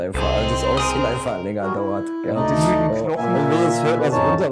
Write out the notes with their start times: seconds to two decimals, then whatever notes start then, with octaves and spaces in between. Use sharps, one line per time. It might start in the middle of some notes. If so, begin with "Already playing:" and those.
0.14 C2 C4 D#4 G#4 A4
0.77 G#4 A#4 D#6
1.60 G3 F#4 G#4 A#4
1.75 E4
2.35 D2 A3 D4 D#4 D5 D#5
3.17 A#2 A#3 E5 G#5
3.98 B2 D3 B4
4.12 F2 G#2 C#4 D#4 C#5 A5